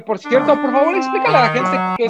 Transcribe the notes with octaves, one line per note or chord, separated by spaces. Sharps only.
D4
C4
D#3
F#3